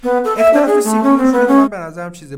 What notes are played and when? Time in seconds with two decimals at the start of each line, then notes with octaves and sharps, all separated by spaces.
0.03 B3
0.25 A4
0.37 E5
0.54 D4
0.67 G#4
0.84 A3
1.03 C#4
1.18 C4
1.33 B3
1.48 C#4